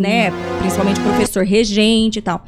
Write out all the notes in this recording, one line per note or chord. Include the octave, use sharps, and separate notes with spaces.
F#2 F3 B3 F4
F2 F3 B3 G#4
G#2 G#3 B3 G#4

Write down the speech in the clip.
né? Principalmente o professor regente e tal.